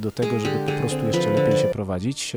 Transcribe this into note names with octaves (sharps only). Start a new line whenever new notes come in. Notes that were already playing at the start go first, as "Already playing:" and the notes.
G#3 G#4
D3 G4
D3 G#4
C4
F3 B4
D3
D5